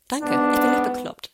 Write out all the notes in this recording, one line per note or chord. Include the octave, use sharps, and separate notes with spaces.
G#2 B3 D4